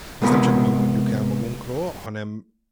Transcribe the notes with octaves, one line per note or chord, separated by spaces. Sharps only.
C3 G#3 B3 A#4 B5